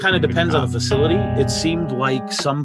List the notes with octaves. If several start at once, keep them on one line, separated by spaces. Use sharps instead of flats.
F#2 B2 F3 G3 G#3
A#1 E2 A#2 G3 G#3